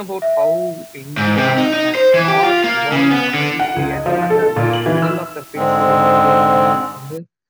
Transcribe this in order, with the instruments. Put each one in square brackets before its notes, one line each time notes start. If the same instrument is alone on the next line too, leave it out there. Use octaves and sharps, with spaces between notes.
[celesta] E5
[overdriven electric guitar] G#2
C3
D#4
D#4
C5
E3
G4
F4
A#3
C#3
B3
D3
[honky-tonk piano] F#5
C#2
D#5
F3
A4
A4
A#2
F#7
E3
E6
[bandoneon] G#2 D3 G#3 C4